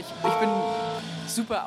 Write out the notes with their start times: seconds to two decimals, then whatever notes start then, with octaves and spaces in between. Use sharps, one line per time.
0.24 A4 A#4 F5 C#6